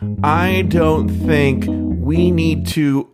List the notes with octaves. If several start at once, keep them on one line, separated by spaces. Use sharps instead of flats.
G#2 G#3
G2
B3 D#4
F#2
F#2 G#3
F2 B3 D#4
E2
F2 G#3
B3 D#4
G#3
B3 D#4
E2 F3
F2 A3 C#4 E4
F3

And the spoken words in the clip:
I don't think we need to.